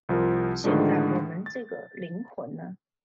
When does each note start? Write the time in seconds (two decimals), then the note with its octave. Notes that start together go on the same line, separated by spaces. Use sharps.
0.09 C2 F3 F4 A#4
0.64 A2 D3 D#3 F3 G#3 D4
1.46 A6